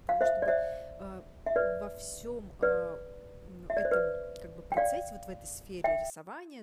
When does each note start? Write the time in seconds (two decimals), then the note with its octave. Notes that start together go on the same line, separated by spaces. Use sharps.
0.09 F5
0.21 C5 E5
0.42 D5
0.48 C5 E5
1.46 E5
1.56 B4 D5
2.63 B4 D5
3.70 E5
3.77 D5
3.85 C5
3.91 B4 D5
4.72 G5
4.77 D5 F5
5.84 E5 G5